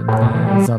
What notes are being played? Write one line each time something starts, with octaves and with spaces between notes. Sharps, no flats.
A2
B2
E3
G3